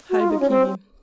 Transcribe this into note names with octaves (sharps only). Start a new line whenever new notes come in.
F#4
F4
D#4
C#4
C4